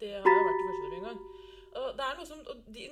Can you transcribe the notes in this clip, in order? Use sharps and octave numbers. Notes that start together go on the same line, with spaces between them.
F#4 G4 A#5 B5 A6 B6